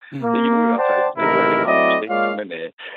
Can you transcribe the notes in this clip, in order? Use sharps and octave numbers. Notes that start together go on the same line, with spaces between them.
A#3
C5 D5 F#5 G5 A5
A1 G#2 C3 D#3 E4 A#4
F#3 A3 C4 E4 D5 D#5
G#3 A#3 F4 C#5 D5 F5